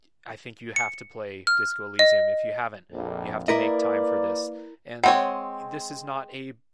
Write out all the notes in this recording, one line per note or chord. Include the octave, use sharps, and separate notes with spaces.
C#7
F6
D#5
A#1 F2
A#3 E4 A#4 B4 D5 D#5
G#3 C4 C#5 F#5